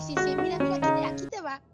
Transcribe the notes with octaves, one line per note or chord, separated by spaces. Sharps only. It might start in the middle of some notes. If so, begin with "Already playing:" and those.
Already playing: D#3
G#3 F#4
F#4
D#3
C#4
C#3 D#4